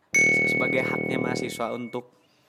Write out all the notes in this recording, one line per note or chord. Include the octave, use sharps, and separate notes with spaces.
D#1 C#7